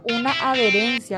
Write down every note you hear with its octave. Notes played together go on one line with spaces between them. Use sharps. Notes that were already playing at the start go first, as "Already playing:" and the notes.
F4
F4
E4
C4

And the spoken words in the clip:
una adherencia